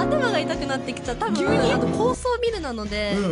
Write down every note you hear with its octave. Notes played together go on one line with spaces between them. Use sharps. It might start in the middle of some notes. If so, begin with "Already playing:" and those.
Already playing: B2 G#3 C#4 F4
F2 C3 E3 A3